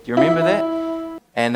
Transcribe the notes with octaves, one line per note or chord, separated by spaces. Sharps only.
E4